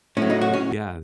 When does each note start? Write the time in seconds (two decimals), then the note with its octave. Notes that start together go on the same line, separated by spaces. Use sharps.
0.17 A2 C#4
0.22 F#3
0.30 D#4
0.41 F#4
0.53 C#4